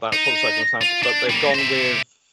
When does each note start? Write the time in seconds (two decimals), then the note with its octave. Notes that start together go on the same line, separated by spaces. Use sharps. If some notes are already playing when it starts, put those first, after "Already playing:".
0.13 D#4
0.81 F4
1.03 D4
1.30 G3 A#3
1.54 C5 E5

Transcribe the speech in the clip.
that sort of circumstance, but they've gone with